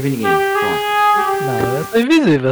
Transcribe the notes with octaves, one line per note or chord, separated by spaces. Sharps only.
G4
G#4
G4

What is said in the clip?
vê ninguém. Pronto. Não, eu sou invisível,